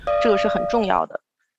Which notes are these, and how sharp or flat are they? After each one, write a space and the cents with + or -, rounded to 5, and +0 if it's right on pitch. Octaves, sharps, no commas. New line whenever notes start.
D5 +0 F5 -30 D#6 -20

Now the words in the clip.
这个是很重要的。